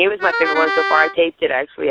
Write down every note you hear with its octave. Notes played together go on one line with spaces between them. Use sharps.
F#4
A#4
G4
D4
G4